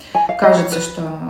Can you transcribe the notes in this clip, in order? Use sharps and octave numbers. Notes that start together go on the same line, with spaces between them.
G#5
F5
D#5
C#5
B4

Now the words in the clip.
кажется, что